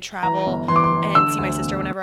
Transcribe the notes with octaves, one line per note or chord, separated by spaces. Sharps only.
E3 A#5
G1
E3 C6
D6
C6
E3
D3 E6
D2
E1